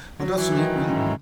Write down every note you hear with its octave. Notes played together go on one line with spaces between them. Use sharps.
F#3
E3
E3
D#3
C#3
G#2
A2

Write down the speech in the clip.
Maar dat ze weer een,